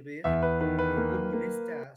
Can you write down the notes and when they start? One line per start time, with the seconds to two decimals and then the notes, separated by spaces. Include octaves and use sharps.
0.24 E2 E5
0.43 B4
0.61 D#3 B4
0.79 B4
0.97 A#3
1.33 A#3